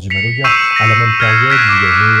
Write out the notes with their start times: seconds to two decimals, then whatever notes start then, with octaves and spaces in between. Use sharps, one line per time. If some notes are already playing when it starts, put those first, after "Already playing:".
0.10 B6 C#7 F7
0.44 C#6 E6 G6 C7 D#7 E7
0.76 A#6 C#7
1.20 F6 G#6 C7
1.50 F6 F#6 G#6 B6 D7 E7
1.69 D6 D7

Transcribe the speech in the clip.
du maloya. À la même période, il y avait